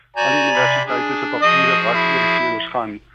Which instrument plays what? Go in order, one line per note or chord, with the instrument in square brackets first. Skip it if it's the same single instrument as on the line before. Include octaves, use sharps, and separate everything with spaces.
[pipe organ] F#4 G6 [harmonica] D5 G#5 A#5
[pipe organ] C3 E5 B5
[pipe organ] D4 [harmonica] G#4
[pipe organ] F3 F#4 G#4 [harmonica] D#5
[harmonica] E4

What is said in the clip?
al die universiteite se papiere wat oor die seders gaan.